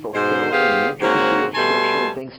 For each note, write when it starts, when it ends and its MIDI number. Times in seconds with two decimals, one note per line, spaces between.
0.14 0.48 44
0.14 0.48 47
0.14 0.48 72
0.52 0.88 59
0.52 0.88 67
0.52 0.88 68
0.52 0.88 72
0.52 0.88 77
1.01 1.46 44
1.01 1.46 58
1.01 1.46 60
1.01 1.46 61
1.01 1.46 66
1.55 2.09 47
1.55 2.09 55
1.55 2.09 57
1.55 2.09 80
1.55 2.09 81
1.55 2.09 84